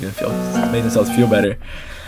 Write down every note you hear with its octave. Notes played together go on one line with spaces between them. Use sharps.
D#5
B2 F#3 F#4 A4
B2 A#3 F5 F#5 D#6 G6
G5